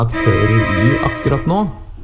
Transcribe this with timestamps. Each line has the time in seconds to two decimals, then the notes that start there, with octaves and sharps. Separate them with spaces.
0.12 D#4 E4 C5 D#5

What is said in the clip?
aktører i akkurat nå.